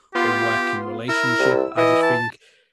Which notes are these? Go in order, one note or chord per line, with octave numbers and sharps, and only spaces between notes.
B3 F4 G4 C6
E4 A#4 E6
C2
E3 D#5
A5